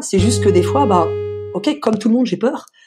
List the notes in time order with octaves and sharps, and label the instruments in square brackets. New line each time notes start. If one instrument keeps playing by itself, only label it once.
[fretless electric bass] G2 [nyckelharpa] G#4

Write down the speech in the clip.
C'est juste que des fois bah ok comme tout le monde j'ai peur